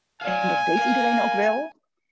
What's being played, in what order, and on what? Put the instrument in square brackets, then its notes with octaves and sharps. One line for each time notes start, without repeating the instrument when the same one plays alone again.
[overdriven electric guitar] D5 F5 [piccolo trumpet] G#5
[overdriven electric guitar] A#4 F5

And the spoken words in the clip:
En dat weet iedereen ook wel.